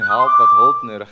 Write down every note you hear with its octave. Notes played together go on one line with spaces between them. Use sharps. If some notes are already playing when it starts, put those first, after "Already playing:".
F#6
D#6
C6
D6